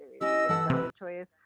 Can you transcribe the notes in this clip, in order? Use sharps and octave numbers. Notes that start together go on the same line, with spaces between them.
C#4 E4 G4 D#5 E6
E3 A4 D#5 F#5
C3 B4